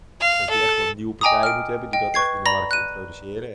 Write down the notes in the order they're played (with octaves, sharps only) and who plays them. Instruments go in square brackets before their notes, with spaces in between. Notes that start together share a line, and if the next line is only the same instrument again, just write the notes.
[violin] F5
A4
[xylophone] D#5 G5 G#5 A#5 D6 D#6
F6 D7
D#5 G5
B4 C#6 G#6 C7
D5 A#5 B5 A#6
F#6 D#7